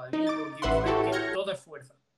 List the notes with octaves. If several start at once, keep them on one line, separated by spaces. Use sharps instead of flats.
D#4
D6 A6
A1 B4 E5 F#5 C6
E4 F#4 G4 A4 C#5
F6 G6 G#6 A#6 C#7